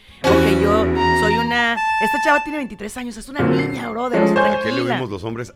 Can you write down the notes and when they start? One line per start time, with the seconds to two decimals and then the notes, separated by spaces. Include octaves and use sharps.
0.24 E2 C#4 E4 F#4 G4 C5
0.97 A#5
1.77 A5
3.39 A#2 D3 F#3 C4
3.59 C7
4.13 F3 G#3 C#4 A4
4.36 C5 C#5 G#5 G6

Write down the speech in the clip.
ok, yo soy una. Esta chava tiene 23 años, es una niña, brother, o sea, tranquila. ¿A qué le huimos los hombres?